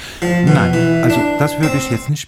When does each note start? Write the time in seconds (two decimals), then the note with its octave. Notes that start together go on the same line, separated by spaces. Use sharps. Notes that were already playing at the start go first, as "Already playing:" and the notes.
0.22 F3
0.47 B2
0.73 E3
1.10 D4
1.63 C4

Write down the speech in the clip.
Nein, also das würde ich jetzt nicht